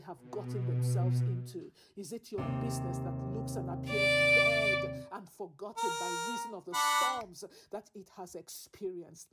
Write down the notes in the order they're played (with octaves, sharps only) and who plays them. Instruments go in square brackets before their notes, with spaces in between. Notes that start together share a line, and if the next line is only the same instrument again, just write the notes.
[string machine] B2
[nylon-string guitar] D#2 C3
[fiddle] D5 D6
[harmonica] A#4
D4 F#5 B5